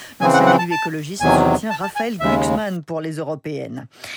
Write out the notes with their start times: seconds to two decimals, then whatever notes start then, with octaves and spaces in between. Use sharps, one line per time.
0.21 C#3 E3 C4 G#5
0.34 F#5
0.46 F#5
0.59 A5
0.71 A5
1.20 E2 C3 D#3 F#3 G#5
1.70 A5
1.83 A5
1.96 G#5
2.20 D#2 C#3 G#3 E5